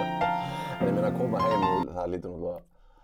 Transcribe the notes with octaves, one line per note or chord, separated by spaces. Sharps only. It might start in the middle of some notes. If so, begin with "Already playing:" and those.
Already playing: D3 F3 C4 E4 G5 A#5
F5 A5
C3 F3 A#3
C6
A#5
A5 C6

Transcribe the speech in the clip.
en ég meina að koma heim og það lítur náttúrulega